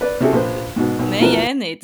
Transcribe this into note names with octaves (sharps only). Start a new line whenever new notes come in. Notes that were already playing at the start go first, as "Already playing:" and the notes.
B4 D5
C3 C#4 E4 F#4 G#4 A4
A#1 B4 C5
G#2 B2
B1
B2 E3 F3 A3 A#4 B4